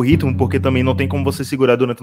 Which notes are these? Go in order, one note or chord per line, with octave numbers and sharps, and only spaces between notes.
F#2 D#3 G3 C#4